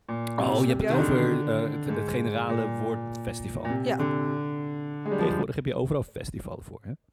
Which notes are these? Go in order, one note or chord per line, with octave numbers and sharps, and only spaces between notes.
A#2
C3
D#3
D3
G#2
A#2
A#2
C3
D3
G#3
G3
F3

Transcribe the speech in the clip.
Oh, je hebt het over eh, het, het generale woord festival. Ja. Tegenwoordig heb je overal festivalen voor, hè?